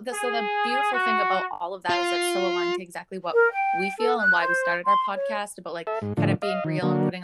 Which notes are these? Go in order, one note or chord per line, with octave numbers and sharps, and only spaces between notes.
G#4
F#4
F4
A#4
G5
A4
F#6
C5
C6
C#5
A4 E5
G#2
A2 D3 F3
D#5 F5
D#3
D3 F#3 A#3